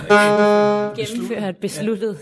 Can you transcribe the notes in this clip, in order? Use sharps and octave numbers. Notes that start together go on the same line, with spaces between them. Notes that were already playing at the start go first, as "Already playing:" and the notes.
G#3
G#3